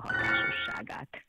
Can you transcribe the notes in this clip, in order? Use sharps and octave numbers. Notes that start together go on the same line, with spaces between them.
F6 F#6 A6 A#6 C#7